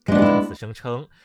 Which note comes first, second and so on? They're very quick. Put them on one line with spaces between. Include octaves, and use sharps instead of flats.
G#3 D4 B3 G#4 E4